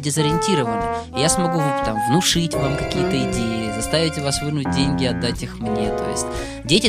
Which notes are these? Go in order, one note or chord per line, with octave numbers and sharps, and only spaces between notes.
A4
A#3
C4
C#4
G#5
B1 E2 D#4 G4 C5 D#5 F5 D7
F2
B2 F4 G#4 B4 D#5 F#5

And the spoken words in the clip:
дезориентированы. Я смогу там, внушить вам какие-то mm-hmm. идеи, заставить вас вынуть деньги, отдать их мне. То есть дети